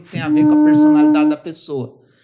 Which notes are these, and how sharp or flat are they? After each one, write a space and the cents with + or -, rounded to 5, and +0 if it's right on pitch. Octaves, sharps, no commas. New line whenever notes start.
D4 +45